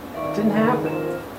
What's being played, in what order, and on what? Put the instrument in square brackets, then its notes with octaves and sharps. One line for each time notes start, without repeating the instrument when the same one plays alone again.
[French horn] D#3 [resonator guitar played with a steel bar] D5 [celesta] E5 F5 C#6
[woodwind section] C#3 [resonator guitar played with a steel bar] G#4 [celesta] G#5 B5
[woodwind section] F3 A#4 [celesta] E7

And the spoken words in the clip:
Didn't happen.